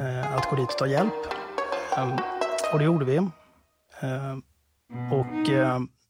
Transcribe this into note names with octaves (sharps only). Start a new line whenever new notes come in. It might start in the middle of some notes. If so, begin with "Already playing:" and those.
G#4
F4
D5
D#3
G3
C#5
F3
G5
F#4
E5
D#5
B2
D#4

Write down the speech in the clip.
Eh, att gå dit och ta hjälp. Ehm, och det gjorde vi. Ehm, och eh,